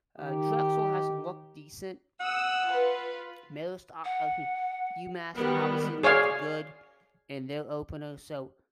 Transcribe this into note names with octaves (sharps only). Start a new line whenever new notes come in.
D#3 G4
F#5 D#6 E6
F4 B4
F#5
D#3 G3 B3 A#4
G#4 C#5 D5 F5